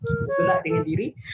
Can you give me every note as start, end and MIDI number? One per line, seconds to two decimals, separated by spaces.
0.04 0.25 70
0.28 0.57 73
0.68 0.81 69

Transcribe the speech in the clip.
Bergolak dengan diri.